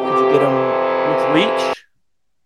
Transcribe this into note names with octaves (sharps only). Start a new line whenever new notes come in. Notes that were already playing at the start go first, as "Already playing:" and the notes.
Already playing: F2 C3 E3 G4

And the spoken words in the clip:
Could you get him with Leach?